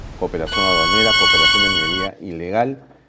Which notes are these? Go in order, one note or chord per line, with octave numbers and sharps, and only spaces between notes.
C#6 F#6